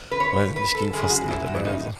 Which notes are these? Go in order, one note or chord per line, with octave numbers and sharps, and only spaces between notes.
B4
C#5
B4
A4
F#2 C#3 G#3 G#4
G#4
F#4
E4
F#4
D#4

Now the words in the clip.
weiß ich nicht, gegen Pfosten geht. Der Ball Ja. so.